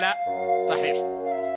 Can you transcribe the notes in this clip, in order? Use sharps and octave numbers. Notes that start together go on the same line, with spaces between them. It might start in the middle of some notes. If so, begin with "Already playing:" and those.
Already playing: F5
F#2
F5
E5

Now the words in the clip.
لا؟ صحيح.